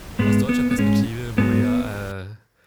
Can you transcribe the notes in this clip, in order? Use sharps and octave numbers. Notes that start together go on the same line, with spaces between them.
G#2 G#3 B3
B3
B3
G#2 G#3 C#4
G#2 F#3 B3